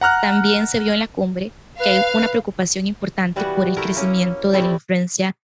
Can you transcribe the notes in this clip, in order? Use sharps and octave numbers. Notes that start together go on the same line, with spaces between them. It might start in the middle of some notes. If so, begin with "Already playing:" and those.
F#5 A#5 F6 F#6
B4 F5
E3 G3 B3 F#4
A3 E4 A#4 A#5
A#3 C#4
G3 A3 C4 E4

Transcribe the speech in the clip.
también se vio en la cumbre que hay una preocupación importante por el crecimiento de la influencia